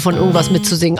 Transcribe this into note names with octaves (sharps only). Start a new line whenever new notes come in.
C#2
G#3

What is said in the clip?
von irgendwas mitzusingen.